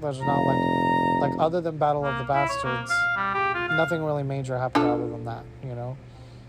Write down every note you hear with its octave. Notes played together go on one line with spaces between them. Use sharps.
F1 A#5
A#3
E4
C#5
A#3
F5
G3
G4
F4
F5
D4 F4 A4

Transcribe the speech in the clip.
There's not like like other than Battle of the Bastards, nothing really major happened other than that, you know.